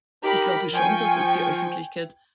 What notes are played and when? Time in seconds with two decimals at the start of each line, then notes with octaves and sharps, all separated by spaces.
0.24 D#4 G4 A#4 B5
0.73 F3 G5 G#5 C#6